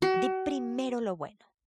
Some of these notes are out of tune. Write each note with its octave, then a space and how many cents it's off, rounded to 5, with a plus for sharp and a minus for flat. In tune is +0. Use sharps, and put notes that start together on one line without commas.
F#4 +35